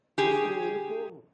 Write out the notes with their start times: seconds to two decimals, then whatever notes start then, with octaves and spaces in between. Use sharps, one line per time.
0.18 G4 G#4